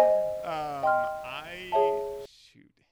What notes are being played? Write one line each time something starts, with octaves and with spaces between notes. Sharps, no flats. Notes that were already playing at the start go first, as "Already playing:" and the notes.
Already playing: C5 D#5 G#5
D#5 G5 C6 F6
G#4 C#5 E5 A5